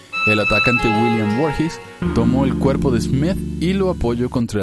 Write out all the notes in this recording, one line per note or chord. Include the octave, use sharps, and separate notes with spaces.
E6
E6
G#4
A#4
D2 F3